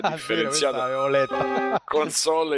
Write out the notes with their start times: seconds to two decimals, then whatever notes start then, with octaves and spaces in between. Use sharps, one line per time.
0.20 D#6
1.31 C4 G4 C#5 G#5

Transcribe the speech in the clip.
ah, questa differenziata console